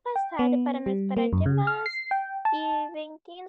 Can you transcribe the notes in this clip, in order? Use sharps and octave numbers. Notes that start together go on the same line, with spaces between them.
G5
B3
G3
A#3
F#2
C#3
F6
C7
G5
A5